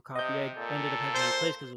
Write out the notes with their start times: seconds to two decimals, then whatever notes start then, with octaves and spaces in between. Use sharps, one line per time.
0.15 C3 D#5 G6
0.57 A#2 A4
1.15 C5 G6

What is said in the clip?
copy. I ended up having to replace because it